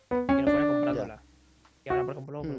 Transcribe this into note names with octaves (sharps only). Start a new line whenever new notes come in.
B3
C#4
D4
F#4